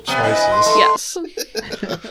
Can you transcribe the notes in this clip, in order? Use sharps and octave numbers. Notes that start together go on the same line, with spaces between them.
C3 B3
E4 B4 D#5 G#5
C6
A3 C6